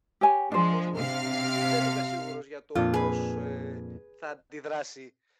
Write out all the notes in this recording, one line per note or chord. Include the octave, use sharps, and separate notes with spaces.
G4 C#5 G#5
F3 G#3 D4 C5
C3 F5 F6
F2 A#2 D4 F4
G#4 B4